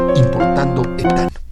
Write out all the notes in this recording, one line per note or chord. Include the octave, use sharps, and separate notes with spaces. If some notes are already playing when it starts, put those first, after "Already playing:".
Already playing: F3 C4 C5
C#5
F3 C4 F5
F3 C4 F#5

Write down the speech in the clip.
importando etano.